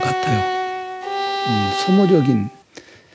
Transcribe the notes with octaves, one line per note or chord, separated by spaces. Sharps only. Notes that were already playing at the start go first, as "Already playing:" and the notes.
Already playing: F#4
G4